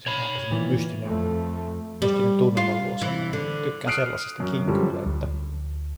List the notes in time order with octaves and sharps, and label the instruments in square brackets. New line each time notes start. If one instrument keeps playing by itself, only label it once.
[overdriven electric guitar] C#5 B5
[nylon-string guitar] A#2 D#3 E3
[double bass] F2 A3
[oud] G3
F4
E3
D3
[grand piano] D#6 F6 F#6 C7 D7
F#2
F#2 D3 F3 G3
[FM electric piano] D2